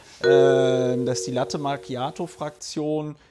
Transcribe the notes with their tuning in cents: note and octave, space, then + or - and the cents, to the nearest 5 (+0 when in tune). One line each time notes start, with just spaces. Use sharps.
F#4 +0 A#4 +0